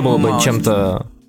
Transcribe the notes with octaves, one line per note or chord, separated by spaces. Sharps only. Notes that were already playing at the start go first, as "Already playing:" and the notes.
E3 F3 A3 D4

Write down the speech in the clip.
было бы чем-то...